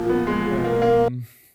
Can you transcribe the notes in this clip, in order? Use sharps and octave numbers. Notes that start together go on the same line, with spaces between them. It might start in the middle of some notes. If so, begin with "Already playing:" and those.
Already playing: A#2 F3
B3
G#3
G#3
A#3
A#3